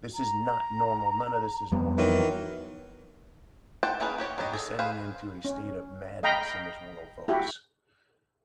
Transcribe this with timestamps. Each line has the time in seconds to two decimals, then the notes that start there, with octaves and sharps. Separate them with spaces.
0.15 A#5
1.72 F2 G3 B3
1.97 D#3 E3 F#3
3.83 C5 F#5 G5 A5
4.00 A3 A#3 C#4 G#4 B4
4.18 F#4 G4 C#5
4.38 F#3 B3 G4 D#5
4.53 G#4 A4
4.79 G#4 B4 C5 F5
5.45 C#4
6.23 D#5 F5 G5 A#5 B5
7.28 E4 F#4 G4